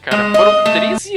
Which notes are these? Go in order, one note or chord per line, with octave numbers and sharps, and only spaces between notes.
G#3
D#5
A3